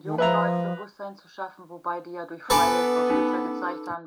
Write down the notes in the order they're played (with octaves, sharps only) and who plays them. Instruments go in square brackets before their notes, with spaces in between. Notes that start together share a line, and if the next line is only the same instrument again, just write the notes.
[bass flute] D#3
[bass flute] F3 [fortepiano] B4 E5 A#5
[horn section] B3 [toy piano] D4 G#5 A#5 [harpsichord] A4 B4 D6
[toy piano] C#4 D#4